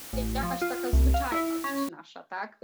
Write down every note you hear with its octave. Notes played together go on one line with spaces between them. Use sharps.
A1
F3
F4
C2
F5
E4
C#4